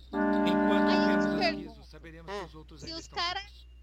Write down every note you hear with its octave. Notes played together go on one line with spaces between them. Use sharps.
G3 G#3 A#3 D4